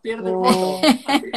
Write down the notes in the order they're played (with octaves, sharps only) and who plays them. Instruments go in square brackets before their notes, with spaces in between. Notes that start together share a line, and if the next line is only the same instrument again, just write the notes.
[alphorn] F#3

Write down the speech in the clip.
Pierde el voto.